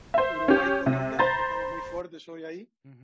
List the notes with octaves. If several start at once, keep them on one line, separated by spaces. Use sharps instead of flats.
C5 E5
C#4 G4
C3
C5 A#5 B5 A6